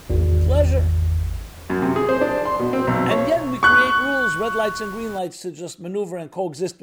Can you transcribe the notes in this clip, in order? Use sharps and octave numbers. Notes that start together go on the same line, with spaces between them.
G#1 E2
F#2
C3
G#4
C5
D4
C6
B2
C4
B1
C#5
C#6 F#6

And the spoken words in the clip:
pleasure, and yet we create rules, red lights and green lights, to just maneuver and coexist